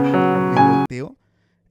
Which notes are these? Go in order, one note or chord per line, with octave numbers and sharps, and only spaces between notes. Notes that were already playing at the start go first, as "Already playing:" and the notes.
Already playing: C#3 B3
F#3
F#3
C#3 G#5